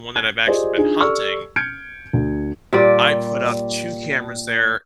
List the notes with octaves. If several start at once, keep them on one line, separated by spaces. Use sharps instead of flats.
G#6
F4 G4 G#4 C5 D5 D#5
D4 D#4 F4 G#4
G4 A4 D5 C#6 E6 F6
F6 G6 G#6 C#7 D7
D2
A#2 G3 D5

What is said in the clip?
one that I've actually been hunting, I put up two cameras there